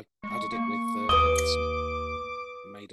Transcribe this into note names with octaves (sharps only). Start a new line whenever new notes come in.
G#3 C#6
A#3
D#2 B4 D6 D#6 G7